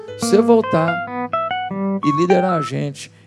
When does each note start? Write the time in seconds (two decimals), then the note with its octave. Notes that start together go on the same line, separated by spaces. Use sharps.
0.22 A#3
0.64 C5
0.88 F5
1.07 B3
1.33 E5
1.51 F#5
1.71 G3
2.03 C#6
2.30 G5
2.49 E6